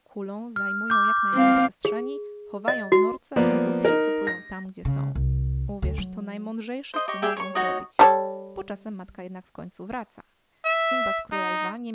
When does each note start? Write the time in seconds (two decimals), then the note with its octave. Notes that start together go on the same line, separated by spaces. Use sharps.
0.56 F6
0.90 D6 G6
1.34 C4 F5
1.85 G#4
2.68 D#5
2.92 F#4
3.36 F3 A#3 B3 D5
3.85 D#4 A#4
4.27 A#6
4.85 C#3
5.15 C2
5.82 D2
5.98 F#3
6.94 C5 D#5
7.08 G4 D#5 C#6
7.22 G4 G#4 E5 G5
7.37 C#5 C#6
7.55 D#4 F#4 C#5 D#5
7.99 G3 A4 C#5
10.65 E5
11.32 D#4